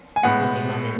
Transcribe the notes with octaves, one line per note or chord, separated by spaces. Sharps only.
G#5
A2 G#3 B3 F#5